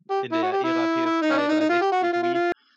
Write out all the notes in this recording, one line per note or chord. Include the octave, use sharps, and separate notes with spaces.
G4
E4
F#4
G4
E4
E4
D#4
C#4
D4
D#4
D#4
F4
G4
F#4
F4
F4
F4
F4